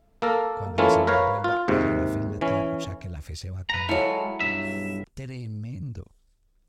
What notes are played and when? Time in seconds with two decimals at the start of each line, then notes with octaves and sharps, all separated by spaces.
0.22 A#3 A4 A#4
0.78 E3 A3 A#3 C#4 E4 F4
1.07 A#4 B4 C#5 F5
1.44 F4
1.68 D#2 G#2 C3
2.41 E3 C#4
3.70 B4 A#5
3.89 F#3 G#3 E4 F4 A4
4.40 B1 G2 E5